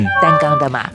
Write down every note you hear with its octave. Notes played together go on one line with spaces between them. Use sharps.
G5
C#5
D5